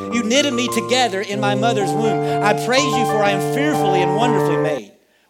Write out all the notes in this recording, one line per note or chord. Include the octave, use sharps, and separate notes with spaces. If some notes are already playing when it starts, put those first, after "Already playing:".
Already playing: G2 D6
D6
A#2 F6
D6
C6
C3
D3 G5
F5
F5
D3 C6
G5
D5
D3 F5
D3 G5
G5
A#5
D3 A#5
D5
D5
C5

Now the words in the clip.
You knitted me together in my mother's womb. I praise you, for I am fearfully and wonderfully made.